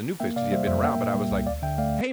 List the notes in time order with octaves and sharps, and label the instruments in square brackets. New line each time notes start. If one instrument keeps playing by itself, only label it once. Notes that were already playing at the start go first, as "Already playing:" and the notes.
[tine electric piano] A#3 E5 G5
C3 D5 F5
G3 C5 E5
F2 C5 E5
A#3 E5 G5
A#2
G3
C2
D2 D5 F5
D3 E5 G5
A3 D5 F5